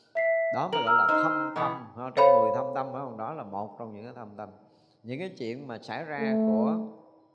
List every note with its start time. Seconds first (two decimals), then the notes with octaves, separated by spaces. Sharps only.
0.15 E5 B6 C7
0.73 A#4 F#7
0.87 A#5 E6 F6
1.08 D#4 C5
1.56 B2 E3 B3
2.17 A4 C5 C#5 F5 B5
6.20 A3